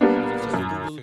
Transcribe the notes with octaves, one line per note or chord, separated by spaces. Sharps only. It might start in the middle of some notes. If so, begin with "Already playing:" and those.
G3 A#3 B3 D4
F#2